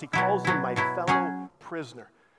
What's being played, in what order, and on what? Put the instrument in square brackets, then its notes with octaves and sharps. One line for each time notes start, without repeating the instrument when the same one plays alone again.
[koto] B2 F#3 E4
B2 F#3 E4
B2 F#3 E4
F#3 C#4 G#4